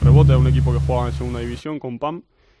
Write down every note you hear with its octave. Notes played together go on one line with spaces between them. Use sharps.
D2 G2 C#3 E3